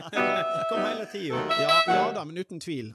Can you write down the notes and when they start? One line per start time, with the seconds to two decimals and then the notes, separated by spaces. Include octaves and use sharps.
0.14 B2 G3 B3 D#4 E5
0.73 B2 G3 B3 D#4
1.30 D#2 D#3 F#3 A3 A4
1.49 E5
1.69 E5
1.88 D#2 D#3 F#3 A3 F#5